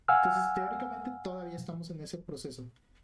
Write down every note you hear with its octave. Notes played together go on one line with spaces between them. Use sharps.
F5 F#5 G#5 E6 F6